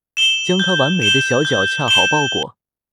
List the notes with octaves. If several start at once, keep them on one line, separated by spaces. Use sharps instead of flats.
E7 G7
G6
E7 G7
G6
E7 G7